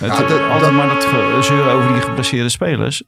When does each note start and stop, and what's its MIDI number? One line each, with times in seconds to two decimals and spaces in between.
0.11 2.32 61
0.11 2.36 69
0.11 2.36 73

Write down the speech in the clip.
Ja, Het, dat- altijd dat- maar dat gezeur over die geblesseerde spelers.